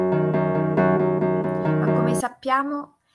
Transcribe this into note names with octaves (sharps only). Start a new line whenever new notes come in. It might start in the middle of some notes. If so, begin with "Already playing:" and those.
Already playing: F#2 F#4
D#3
F#2
D#3
F#2 F#4
F#2
F#2
F#2
D#3
F#2